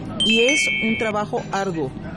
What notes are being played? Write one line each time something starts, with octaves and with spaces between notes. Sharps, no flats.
G7
E7
D#7
C#7
D7